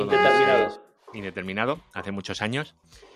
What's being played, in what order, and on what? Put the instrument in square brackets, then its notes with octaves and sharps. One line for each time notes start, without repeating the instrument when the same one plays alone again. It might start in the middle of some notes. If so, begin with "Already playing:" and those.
[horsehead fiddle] G#4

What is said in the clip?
Indeterminado. 2006, indeterminado, hace muchos años.